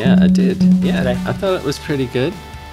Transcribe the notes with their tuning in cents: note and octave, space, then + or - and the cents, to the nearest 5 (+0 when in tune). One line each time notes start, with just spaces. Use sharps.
F#3 -5
F#3 -20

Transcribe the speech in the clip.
Yeah, I did. Yeah, Today. I thought it was pretty good.